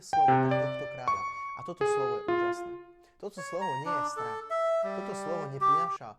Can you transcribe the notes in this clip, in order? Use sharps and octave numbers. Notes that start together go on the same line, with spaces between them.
G5
C3
D5
C#6
G#4
F4
C#5
A#5
D4
A4
E5
G3
G4